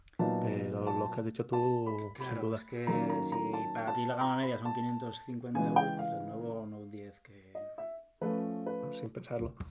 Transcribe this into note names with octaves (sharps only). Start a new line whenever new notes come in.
A#2 F#3 B3 D#4 A5
A5
A5
B5
B5
D#3 F#3 A#3 C#4 A#5
A#5
A#5
A5
A5
A#5
B5
A5
C#3 E3 G#3 G#5
G5
F5
D#5
E5
F3 A3 C#4 B4
B4